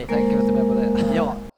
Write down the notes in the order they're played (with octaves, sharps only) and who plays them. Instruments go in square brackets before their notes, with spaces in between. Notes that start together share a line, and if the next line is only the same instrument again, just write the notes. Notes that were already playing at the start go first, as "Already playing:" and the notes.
[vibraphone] G#3 A#3 A#4 C5 G#5